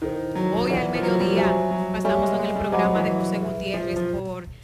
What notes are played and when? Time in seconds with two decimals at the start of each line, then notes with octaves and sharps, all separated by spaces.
0.01 D#3 E4 A4 C5
0.35 F#3
0.64 F3
0.69 E3 E4 A4 D5 F#5
0.95 F3
1.03 F#3
1.20 G3
1.36 F#3 C5 E5 G#5 C#6
1.71 F#3
2.04 G3 A4 C#5 E5 G#5 C#6
2.22 G#3
2.39 G#3
2.55 G3
2.72 F#3 C5 D#5 F#5 B5 D6
2.84 F#3
2.95 E3
3.40 G#4 B4 E5
3.74 F3
3.96 F3